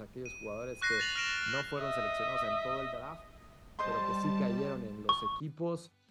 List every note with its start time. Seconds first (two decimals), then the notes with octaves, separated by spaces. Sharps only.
0.26 D#7
0.81 C#6 F#6 A#6 C7
0.99 A6 F7 F#7
1.16 F6 A#6 D7 E7 F#7
1.79 D#5 E5
3.79 G3 C5 D#5 A5 C6
5.09 C#6